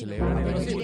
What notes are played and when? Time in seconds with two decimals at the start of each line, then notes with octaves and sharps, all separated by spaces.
0.18 C2 C3 F3 A#3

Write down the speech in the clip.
celebran Ah, el pero año sí, chino.